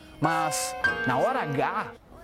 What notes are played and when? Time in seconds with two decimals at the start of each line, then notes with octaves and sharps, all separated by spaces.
0.24 C5 F#5
0.84 A#3 B3 G#4 F5 C#6 G6